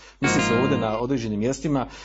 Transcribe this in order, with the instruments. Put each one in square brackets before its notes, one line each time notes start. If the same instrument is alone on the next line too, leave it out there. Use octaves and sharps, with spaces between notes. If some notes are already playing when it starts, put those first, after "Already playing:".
[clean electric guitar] G#2 F3 A#3 F#4
F4